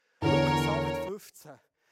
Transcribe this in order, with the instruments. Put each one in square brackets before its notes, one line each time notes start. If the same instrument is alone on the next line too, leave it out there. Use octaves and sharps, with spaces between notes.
[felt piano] E2 D3 [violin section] A#4 C#5